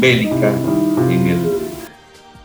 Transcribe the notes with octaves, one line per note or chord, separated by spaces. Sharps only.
D#4
C3 E4
D#3 G3 E4
C3 F4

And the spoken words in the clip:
bélica en el,